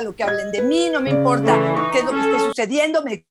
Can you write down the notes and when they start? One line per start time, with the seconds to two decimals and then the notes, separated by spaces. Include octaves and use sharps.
0.24 D#5 G#6
0.58 B4
1.07 C#3 D5
1.43 E3 A3
1.76 D#4 C#6
2.10 C#4 A4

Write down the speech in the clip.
lo que hablen de mí, no me importa qué es lo que esté sucediendo, me